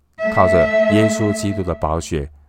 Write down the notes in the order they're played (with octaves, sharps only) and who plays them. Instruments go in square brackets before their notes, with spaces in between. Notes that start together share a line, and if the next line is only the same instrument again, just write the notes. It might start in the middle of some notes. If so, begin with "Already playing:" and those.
[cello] A3 E5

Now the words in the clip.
靠着耶稣基督的宝血，